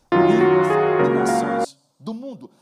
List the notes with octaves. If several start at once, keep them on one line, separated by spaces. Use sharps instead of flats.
F#2 D#3 F#3 F4
F#4
G#4
C#2 C#3 F#3 A#3 A#4
F#5
F5